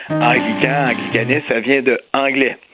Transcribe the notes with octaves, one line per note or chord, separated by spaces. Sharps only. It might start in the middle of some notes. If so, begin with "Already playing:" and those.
D#3 D#4
G3 C4 D4 F4
D#3
G3 C4 F4
B2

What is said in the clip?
anglican, anglicaniste, ça vient de anglais.